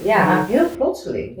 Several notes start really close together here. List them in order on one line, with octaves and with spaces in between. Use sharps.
E3 F#3 D#4 D3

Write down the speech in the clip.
Ja. Heel plotseling.